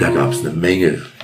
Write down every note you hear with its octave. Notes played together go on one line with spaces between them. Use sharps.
F4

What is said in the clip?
da gab es eine Menge